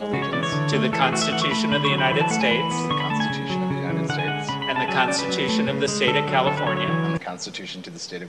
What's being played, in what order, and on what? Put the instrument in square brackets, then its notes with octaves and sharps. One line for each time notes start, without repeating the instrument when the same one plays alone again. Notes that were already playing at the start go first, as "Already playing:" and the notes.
Already playing: [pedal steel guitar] G#3
C#3 F#4
C#5
E3 D5
C#5
D3
A3
E3 A4
G#4
A3 F#4
E5
E3 F#5
C#6
A3 B5
D3 B5
C#6
F#3
B5
E3 B5
A5
A3 F#5
G#5
E3 B5
B3
D3 C#6
B5
A3 A5
G#5
C#3
F#3
C#3
E3
D3 F#5
G#5
G#3 F#5
C#3 B5
B5
G#3
A5
F#3 G#5
A5
C#4 D5
B4
F#3
A3
C#3
G#3
D3 A4
F#3
D3 A4
B4
F#3 C#5
C#5
E3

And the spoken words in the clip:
allegiance to the Constitution of the United States to the Constitution of the United States and the Constitution of the State of California, and the Constitution to the State of